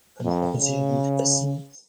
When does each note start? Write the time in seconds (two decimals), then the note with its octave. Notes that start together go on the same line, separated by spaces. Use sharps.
0.25 F2
0.56 C#3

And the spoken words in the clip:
Kann man auch sehr gut essen